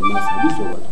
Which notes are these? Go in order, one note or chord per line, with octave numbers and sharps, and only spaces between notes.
D6
G5
A5
G5